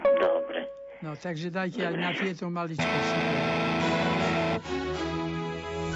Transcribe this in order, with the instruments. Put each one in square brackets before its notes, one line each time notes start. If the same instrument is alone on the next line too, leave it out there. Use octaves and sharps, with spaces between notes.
[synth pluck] C#5
[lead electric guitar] E2 A3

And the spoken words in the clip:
Dobre. No, takže dajte aj na tieto maličkosti pozor.